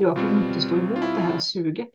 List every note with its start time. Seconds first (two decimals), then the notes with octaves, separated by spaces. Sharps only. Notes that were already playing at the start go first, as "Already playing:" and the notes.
0.16 B2 G3 C4 F4
0.96 F4
1.02 E4